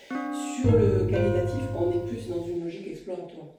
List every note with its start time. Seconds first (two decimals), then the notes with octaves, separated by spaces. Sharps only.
0.11 C4 D4
0.64 G1 A2 D#4 A#4
1.14 F4 C5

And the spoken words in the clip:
Sur le qualitatif, on est plus dans une logique exploratoire.